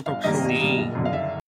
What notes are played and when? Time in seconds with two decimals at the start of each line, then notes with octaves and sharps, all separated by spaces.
0.06 G1 F5
0.24 G2 D#3 G3 A#3 D#5
0.42 G1
0.60 G2 D#3 G3 A#3
0.78 F#1
0.95 F#2 D3
1.05 F5
1.13 F#1 E5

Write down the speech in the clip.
um talk show Sim. com